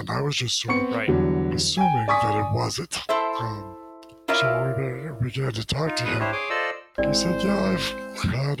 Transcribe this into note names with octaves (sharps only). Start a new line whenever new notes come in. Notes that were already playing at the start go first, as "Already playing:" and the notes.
B3 C4 C#6 C#7
E2 D3 F#3 G3
G5 G#5
D5 G#5 C#6 D#6 B6
E4 A4 C5 E5
E4 F4 A#4 C#5 D5 E5
D#4 F4
E2 B2 B4 D#6
D4 E4 G4 C5 C#5
G#4 C#5 C6 D6 D#6
F4 A4 C5 D5 D#5 E6
G#1 G#3 C4 E4 C5 D5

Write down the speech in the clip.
And I was just sort of right assuming that it wasn't. Um, so when we began to talk to him, he said, "Yeah, I've had.